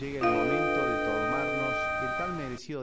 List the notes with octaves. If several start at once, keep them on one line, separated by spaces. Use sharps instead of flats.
D4 F4 A4 B4 D#5 F5 G5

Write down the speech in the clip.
llega el momento de tomarnos el tal merecido